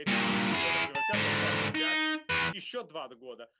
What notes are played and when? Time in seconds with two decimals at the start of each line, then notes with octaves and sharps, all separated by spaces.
0.07 G2 A#2
0.53 E4 G#4
0.95 A5
1.13 G#2 D3
1.75 D#4
2.30 E2 B4